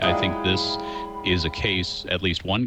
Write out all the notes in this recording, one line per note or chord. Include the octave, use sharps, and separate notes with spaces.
F#3 G#3 E4 F4 D5 E5 G5 B5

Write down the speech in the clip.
I think this is a case, at least one